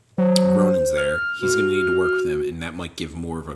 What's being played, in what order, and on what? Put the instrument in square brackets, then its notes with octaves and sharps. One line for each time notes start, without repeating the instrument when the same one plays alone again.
[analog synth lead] F#3 [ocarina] C5
[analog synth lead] F6
[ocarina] F#4